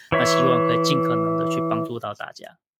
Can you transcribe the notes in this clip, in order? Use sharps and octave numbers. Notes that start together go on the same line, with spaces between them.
E3 C#5 E5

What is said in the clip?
那希望可以尽可能的去帮助到大家。